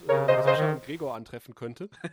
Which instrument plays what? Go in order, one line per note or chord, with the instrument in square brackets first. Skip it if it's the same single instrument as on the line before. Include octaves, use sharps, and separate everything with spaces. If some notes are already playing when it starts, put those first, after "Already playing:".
[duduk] C#3 [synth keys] A#4 C#5
[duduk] C#3 [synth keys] C5 D#5
[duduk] C3
C#3
[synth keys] C5 D#5
[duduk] D#3